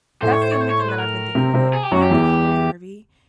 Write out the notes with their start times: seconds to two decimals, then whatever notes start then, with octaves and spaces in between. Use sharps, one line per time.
0.22 A2 A3 C5
0.31 C#5
0.41 C5
0.51 C#5
0.60 C5
0.70 C#5
0.79 C5
0.88 B4
0.98 A#4
1.35 C3 C4
1.54 C3 C4
1.73 G#4
1.83 G4
1.91 F#2 F#3 F#4
2.02 G4
2.10 E2 E3